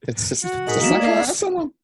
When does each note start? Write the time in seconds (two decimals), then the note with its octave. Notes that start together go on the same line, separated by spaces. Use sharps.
0.44 F#4 C#7
0.67 D#4 G#4 A#4 D#6 B6 F#7
0.81 A#3 F#4 B6 E7
1.00 D5 G#6 C7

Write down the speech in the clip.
It's just like, it's "Did not gonna just-" last so.